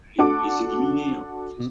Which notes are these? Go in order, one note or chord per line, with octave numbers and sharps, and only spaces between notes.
D4 F#4 A4 D6